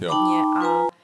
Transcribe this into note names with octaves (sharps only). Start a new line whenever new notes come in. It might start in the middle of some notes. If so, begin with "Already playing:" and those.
D#4 G5 A5 B5 D6
F4 B4 G#5 A#5